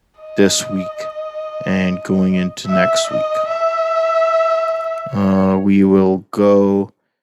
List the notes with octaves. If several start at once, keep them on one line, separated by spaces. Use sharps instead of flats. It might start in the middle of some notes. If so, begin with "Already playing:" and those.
D#5
E5
D#5
E5
C#5